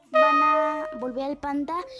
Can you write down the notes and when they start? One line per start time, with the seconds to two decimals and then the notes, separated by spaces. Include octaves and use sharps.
0.15 D#5